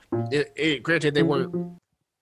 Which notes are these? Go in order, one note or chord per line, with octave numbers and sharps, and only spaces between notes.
A#2
E3
F3
F3